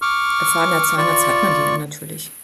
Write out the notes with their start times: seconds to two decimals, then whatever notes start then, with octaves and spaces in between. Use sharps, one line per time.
0.02 C#6 D6 F6
0.97 F4 D5 C#6